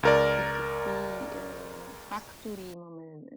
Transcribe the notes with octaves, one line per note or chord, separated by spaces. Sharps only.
C#2 A#4 D5